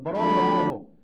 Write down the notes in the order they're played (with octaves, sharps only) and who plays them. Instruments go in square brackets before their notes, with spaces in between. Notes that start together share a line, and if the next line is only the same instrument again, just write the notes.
[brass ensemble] F2 D3 F#3 A3 D4 [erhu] B5